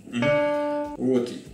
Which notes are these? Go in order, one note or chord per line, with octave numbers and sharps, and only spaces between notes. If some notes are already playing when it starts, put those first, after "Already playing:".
D4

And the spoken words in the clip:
Mm-hmm. Вот.